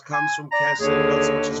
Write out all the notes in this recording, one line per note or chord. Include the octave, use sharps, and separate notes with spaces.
G#5
D5 A#5
D#2 D3 G#4 C#5